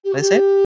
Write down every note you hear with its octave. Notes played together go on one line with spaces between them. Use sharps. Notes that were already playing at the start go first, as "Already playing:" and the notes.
G4
F#4
G4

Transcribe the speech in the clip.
¿Puede ser?